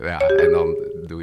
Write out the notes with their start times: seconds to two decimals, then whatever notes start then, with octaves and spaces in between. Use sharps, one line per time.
0.21 C#5
0.30 G4
0.39 G#4